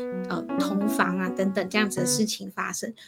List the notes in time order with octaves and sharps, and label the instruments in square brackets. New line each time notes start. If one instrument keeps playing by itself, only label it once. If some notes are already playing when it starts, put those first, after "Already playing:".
Already playing: [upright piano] B3
[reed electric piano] F#3
B3 E4
[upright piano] C#4
[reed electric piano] F#3 [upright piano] D4
[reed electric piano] B3 E4 [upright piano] C#4
[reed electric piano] F#3
B3 F#4
F#3
B3 F#4
[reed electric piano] D3 [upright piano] B3